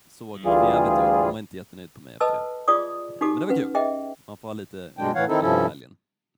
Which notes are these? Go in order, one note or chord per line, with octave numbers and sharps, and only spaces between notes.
D2 E3 G3 F4 G#4
A4 B4 D#5 A5 E6
F4 G#4 D5 D6 D#6
D#4 F#4 G4 A4 D6
C#4 B4 F#5
G#4 D#5 E5 G5
B2 G#3 D4 G5
A2 E3 C#5 F5 F#5
D#3 C4 D#4 E4 A4
G2 C3 F3 C#4 E4 A4